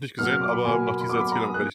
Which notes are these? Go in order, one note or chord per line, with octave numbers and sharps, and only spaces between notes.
B2 F#3 A#3 F6
F6
D6
B5
B2 F#3 A#3 G#5
B5
B5
B2 F#3 A#3 D6
B5
A#5
D#6
A#3 F#6